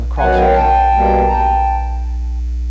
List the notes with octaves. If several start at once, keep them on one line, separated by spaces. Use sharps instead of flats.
F#2 D#3 F#3 B3 F#5 G#5
F5 G5
G5 A5
B2 G3 A#3
A#5
G5 A5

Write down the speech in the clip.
the cross of Calvary.